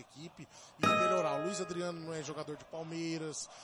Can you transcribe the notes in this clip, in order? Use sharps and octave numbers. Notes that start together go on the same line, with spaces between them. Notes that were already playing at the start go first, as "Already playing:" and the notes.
G#4 D#5 E6